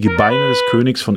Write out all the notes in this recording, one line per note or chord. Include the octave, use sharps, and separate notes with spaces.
A#4
D5
B4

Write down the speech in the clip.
Gebeine des Königs von